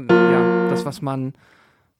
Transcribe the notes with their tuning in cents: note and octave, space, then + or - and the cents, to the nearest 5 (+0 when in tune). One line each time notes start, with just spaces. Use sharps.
F#3 -40 A#3 +0 F4 +0